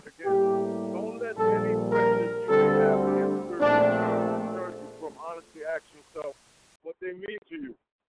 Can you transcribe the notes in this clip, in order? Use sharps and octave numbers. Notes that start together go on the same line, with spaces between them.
A2 G3 A#3 G4
A#1 A#2 G3 A4
A#4
D2 D3 G3 C4 A4
G4
A#1 A#2 A3 C4 D4